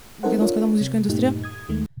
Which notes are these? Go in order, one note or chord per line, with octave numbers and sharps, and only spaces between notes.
C4 D#4 A4 A#4 C5 F#5
D4 F4 A#4 C#5
C3
G2 A#2 A3 D#4 G4
D#6 G#6
D#2 D#3 G#3 A3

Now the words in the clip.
македонската музичка индустрија